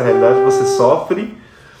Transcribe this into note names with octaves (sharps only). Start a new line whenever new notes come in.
G4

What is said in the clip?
realidade, você sofre